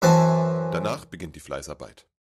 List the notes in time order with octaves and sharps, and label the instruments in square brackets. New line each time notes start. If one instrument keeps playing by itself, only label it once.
[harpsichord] F#2 E3 C4 F#5 G#5 A5